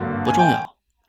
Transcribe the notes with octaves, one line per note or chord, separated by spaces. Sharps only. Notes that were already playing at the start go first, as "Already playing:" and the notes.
Already playing: G#1 G2 D3 F#3 A#3
G#5
G5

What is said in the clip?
不重要。